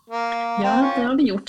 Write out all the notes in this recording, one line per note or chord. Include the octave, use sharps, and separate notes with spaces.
A#3
C4
C#4 F4